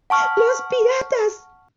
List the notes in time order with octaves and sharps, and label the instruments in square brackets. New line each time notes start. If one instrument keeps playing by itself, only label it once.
[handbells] F#5 A5 C#6 F6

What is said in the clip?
Los piratas.